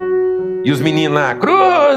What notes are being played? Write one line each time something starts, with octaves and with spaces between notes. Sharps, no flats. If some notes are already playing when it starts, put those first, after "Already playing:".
Already playing: F#2 F#3 F#4
F#3
F#3
B2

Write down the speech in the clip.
E os meninos lá,